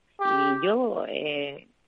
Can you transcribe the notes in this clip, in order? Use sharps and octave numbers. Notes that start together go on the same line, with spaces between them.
G4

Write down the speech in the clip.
Y yo eh,